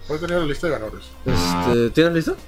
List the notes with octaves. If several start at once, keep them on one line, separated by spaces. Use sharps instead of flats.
F2